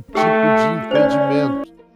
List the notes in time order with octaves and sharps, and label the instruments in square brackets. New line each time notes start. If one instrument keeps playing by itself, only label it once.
[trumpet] A3 [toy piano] G4 G5
[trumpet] C#4 [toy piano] C5 D5